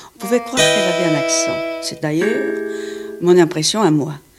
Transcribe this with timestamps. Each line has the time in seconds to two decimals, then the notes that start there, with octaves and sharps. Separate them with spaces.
0.20 A#3
0.57 E4 B4 D#5 G5
2.21 A3 E4 G4 G#4 G6 G#6